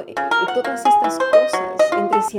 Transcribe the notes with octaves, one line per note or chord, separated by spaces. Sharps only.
C#3
A#4
F#5
A#3
G#4
E3
C5
D#5
F#3
D#5
F4
A4